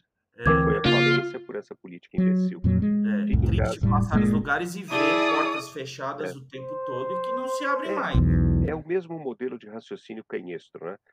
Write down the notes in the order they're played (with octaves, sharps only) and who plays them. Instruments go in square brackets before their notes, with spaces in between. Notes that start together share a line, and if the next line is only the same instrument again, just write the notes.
[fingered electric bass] D2 E3 C4 [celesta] A#4 D6 G#6
[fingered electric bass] C#3 A#3 [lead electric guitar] F4
[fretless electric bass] F#3
F2 A#2 F#3
G#3
C2 F2 A2
E1 A2 G3
G1 A#2 D3 G#3
[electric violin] E4 [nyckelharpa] G#4 A5 [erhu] D5 [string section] D#6
[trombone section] C5
[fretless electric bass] B1 E2